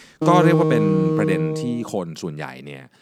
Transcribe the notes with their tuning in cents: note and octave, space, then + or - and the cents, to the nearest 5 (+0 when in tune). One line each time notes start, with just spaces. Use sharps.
D#3 +10